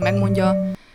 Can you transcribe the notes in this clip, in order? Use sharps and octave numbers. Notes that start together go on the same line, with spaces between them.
A2 D5
F#3
F#3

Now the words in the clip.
megmondja,